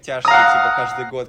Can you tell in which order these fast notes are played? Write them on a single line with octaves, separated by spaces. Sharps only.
D#6 A#5 F5 F#5